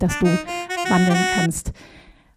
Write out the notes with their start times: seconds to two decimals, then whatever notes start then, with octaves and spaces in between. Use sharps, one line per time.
0.09 D4
0.24 D#4
0.46 F4
0.69 F#4
0.77 F4
0.85 F#4
1.10 G4
1.14 F#4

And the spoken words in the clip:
dass du wandeln kannst,